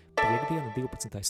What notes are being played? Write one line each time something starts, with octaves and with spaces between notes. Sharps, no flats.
A4 D5 E5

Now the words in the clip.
piekdiena, 12.